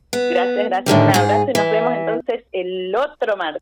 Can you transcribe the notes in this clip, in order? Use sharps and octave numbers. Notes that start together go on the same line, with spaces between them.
B3
A2 D3 D#3 G3
G#2 G#4
E3